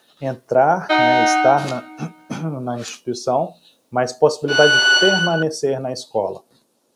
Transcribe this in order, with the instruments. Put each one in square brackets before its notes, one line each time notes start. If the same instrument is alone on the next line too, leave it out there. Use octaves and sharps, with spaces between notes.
[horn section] D#4 F#5
[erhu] F#6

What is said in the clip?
entrar, né, estar na, na instituição, mas possibilidade de permanecer na escola.